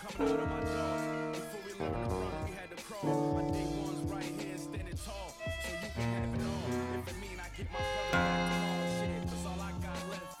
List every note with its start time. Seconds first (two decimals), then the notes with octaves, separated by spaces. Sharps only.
0.19 D#3 A#3 C#4 A4 A#4 E5
1.80 D#2
1.94 A#2
2.10 F#2
2.32 D#3
3.03 D3 E3 D4 A4 C#5 A5
5.40 E5
5.96 A#2
6.32 D#2
6.64 B2
7.72 G#4 C5
8.13 F2
9.83 C#5